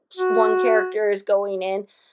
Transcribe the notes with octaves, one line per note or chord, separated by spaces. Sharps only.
F#4